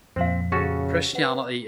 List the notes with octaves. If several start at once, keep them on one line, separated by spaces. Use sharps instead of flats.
F2 A#2 F3 C4 C5 F5
C#3 C#4 F#4 G4 A4
B4 F#5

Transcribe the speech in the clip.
Christianity